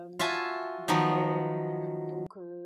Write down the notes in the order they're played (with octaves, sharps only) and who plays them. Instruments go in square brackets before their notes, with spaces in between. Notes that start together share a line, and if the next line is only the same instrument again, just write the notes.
[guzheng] F4 F#4 E5 G#5 A5
D#3 F3 F#3 B3